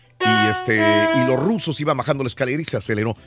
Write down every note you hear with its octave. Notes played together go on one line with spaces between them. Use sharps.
F#4
E4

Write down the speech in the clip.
y, este, y los rusos iban bajando la escalera y se aceleró.